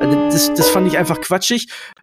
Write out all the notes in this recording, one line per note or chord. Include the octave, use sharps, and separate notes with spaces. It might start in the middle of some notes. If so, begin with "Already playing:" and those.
Already playing: D4 G#4
D#4 B4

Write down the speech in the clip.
Also das, das fand ich einfach quatschig